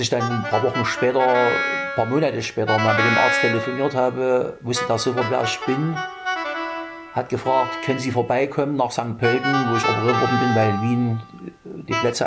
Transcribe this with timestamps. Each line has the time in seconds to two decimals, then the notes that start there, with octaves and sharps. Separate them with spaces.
0.20 G4
0.29 F#4
0.44 D4
0.52 E4
0.74 E4
0.97 D4
1.19 C#4
1.27 D4
1.34 C#4
2.68 F#4
2.78 E4
2.88 D4
2.97 C#4
4.76 B3
5.17 D4
5.21 E4
5.43 F#4
5.62 A4
5.66 G4
5.95 F#4
6.25 F#4
6.36 E4
6.45 D4
6.55 E4
7.45 E4
9.23 F#4
9.43 F#4
9.53 G4
9.74 G4
9.83 A4
10.08 A4
10.12 G4
11.92 E4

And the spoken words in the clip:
ich dann ein paar Wochen später, ein paar Monate später mal mit dem Arzt telefoniert habe, wusste der sofort, wer ich bin. Hat gefragt, können Sie vorbeikommen nach St. Pölten, wo ich operiert worden bin, weil Wien die Plätze